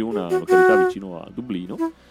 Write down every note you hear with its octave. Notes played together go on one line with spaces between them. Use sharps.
G#4
F#4
F#4
E4